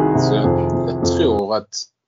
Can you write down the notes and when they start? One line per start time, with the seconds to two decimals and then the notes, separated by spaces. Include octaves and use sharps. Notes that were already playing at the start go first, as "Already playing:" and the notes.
Already playing: C2 D#3 F#4 G#4
0.15 C3
0.44 F2
0.73 F2
1.02 F2